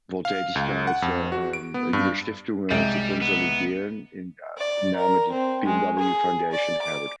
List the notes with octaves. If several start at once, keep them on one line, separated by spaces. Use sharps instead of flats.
F5
C#2
F#5
F2
F#4
D7
B3
G2
C2 G3 G#3 A6
B3
D5
A#4
C4
G#3
G#4
D5
D6